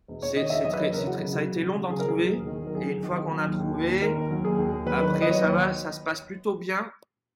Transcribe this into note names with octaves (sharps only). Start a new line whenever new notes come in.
E1
E1 C#5
D#3 D#5
E1 E5
F#3 D#5
B4
E2 C#5
C#3 A#4
F#3 F#4
C#3
F#3
C#3
C#3
F#3
C#3 G#4
A#4
F#3 G#4
E1
D#2
D#3
F#3
A#4
F#3 G#4
F#3
D#3
D#3
F#3
D#2
D#2
D#2
D#2
D#3 A#4
D#2
F#3
D#2 G#4
D#2
D#2
F#3 B4
D#3 B4
D#3 B4
D#5
F#3 C#5
D#2